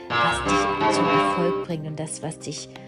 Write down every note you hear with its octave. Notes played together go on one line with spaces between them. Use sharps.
A#2
G2
G#2
G2
G2